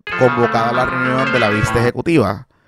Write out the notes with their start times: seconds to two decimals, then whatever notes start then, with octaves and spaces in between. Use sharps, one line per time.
0.07 G#4
0.12 F3 A4
0.28 C#3
0.43 A3
0.58 C#3
0.74 F3
0.89 F3
1.05 A3
1.19 F3 C#5
1.27 C5
1.35 C#4 B4
1.51 C#4
1.67 A2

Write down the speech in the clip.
convocada la reunión de la vista ejecutiva